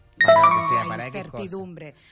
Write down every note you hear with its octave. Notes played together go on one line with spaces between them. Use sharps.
A#6
E5
B5
D6
C#6